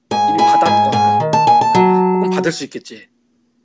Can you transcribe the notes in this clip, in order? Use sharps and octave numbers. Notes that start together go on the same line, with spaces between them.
G#2 G#5
E4 G#5
G#2 G#5
G#2 G#5
D#3
A5
D#2 G#5
A5
F#3